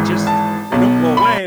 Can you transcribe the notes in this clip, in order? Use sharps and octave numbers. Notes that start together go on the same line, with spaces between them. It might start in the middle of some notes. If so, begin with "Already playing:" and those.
Already playing: G#1 G#2 E3
A5
B1 B2
B5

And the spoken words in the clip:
just they don't blow away,